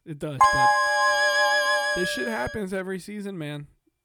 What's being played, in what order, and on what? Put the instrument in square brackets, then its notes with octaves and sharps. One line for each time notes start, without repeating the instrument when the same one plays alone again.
[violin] D5 G#6 [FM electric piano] G#5 C6